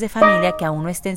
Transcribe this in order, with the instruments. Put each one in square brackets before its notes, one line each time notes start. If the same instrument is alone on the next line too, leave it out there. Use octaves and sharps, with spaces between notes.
[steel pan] D#5 D6